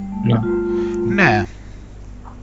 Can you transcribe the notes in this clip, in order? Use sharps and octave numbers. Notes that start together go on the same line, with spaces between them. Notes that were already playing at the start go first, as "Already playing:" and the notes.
Already playing: G3
A3
F4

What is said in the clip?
ναι. Ναι.